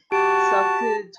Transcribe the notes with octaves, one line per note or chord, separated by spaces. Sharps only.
F#4 G4 A5 D7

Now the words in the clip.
só que